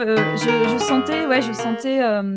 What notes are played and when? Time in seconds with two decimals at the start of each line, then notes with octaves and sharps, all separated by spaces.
0.16 D#3 B4
0.41 D#3
0.48 A#4
0.64 F#2
0.80 G#4
0.88 F#2
1.12 A#3
1.35 B2
1.59 A#3